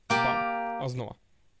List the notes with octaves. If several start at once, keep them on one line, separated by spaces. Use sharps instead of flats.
A#3 G4 D5